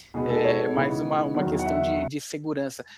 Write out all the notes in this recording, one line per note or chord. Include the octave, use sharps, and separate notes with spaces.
B2 G#3 B3 D#4 G#4
A4
C#5
C#3 E3 G#3 B3 D#4
E2 D#3 F#3
F#5
E5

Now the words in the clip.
É, é mais uma, uma questão de, de segurança.